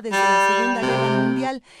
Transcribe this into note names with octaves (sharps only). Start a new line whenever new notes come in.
G3
C3